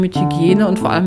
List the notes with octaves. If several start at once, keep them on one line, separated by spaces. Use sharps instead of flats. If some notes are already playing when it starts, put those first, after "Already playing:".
D3
A3
A2